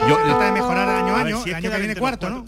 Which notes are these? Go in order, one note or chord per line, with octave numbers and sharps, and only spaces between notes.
A4
B3
B3
A4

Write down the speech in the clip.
Yo, se trata de mejorar año a año, si año que viene cuarto, ¿no?